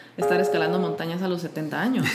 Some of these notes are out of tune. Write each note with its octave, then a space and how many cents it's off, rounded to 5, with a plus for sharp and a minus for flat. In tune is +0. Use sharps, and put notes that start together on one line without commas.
G#4 +0 D5 +0 F5 +0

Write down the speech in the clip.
estar escalando montañas a los 70 años.